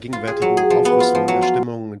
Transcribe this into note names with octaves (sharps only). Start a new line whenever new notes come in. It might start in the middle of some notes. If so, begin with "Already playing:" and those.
F4
G#4
F#3
G#4
F3
B3
F4
F3
F#3
F4